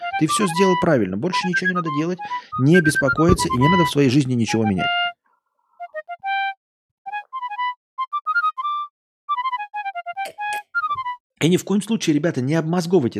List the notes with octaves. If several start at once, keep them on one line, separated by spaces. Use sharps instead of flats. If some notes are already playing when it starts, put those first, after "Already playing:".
F5
G5
D6
C6
G#5
B5
B5
G#5
G6
G#6
D#6
C6
G#5
B5
D#6
G6
G6
G6
F6
D#6
D6
B5
C6
B5
G#5
G5
F5
F5
D#5
F5
G5
G5
G#5
C6
B5
G#5
B5
C6
D6
D#6
F6
D#6
C6
D6
D6
B5
C6
B5
G#5
G#5
G5
F5
F5
G5
G#5
F6
D#6
D6
C6
B5